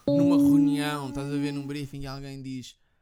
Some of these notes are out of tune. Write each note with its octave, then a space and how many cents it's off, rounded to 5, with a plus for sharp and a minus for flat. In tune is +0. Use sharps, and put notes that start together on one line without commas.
C#4 +40